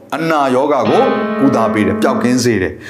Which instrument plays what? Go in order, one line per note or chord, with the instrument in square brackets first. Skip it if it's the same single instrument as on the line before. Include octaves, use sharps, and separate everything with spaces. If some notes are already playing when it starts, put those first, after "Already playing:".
[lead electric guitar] G#3 A3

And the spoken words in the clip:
အနာယောဂါကိုကုသပေးတယ်ပျောက်ကင်းစေတယ်